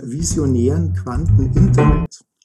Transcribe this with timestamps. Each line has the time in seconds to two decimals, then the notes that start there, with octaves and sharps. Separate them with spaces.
0.19 E2
0.30 F#2
1.15 F#2
1.28 G#2
1.42 B2
1.56 B2
1.67 B2
1.78 D3
1.88 E3